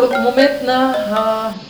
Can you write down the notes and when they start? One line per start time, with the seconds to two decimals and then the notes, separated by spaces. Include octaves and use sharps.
0.11 C#5 G5 F6
0.38 C#5 D5 G6 A#6
0.94 D#5
1.16 E5 D#6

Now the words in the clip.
момент на а,